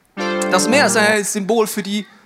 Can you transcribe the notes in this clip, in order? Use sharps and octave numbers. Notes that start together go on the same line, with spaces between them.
G3 D4 F4 A4 C5
A#2 G3 A#3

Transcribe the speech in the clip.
Das Meer ist ein Symbol für die